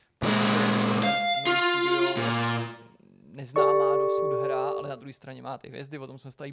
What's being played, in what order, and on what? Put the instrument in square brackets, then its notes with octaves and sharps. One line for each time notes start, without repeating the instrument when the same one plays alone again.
[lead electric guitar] A#2 G#3
F5
F4
A#2
[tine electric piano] G4 A4 D5 C#6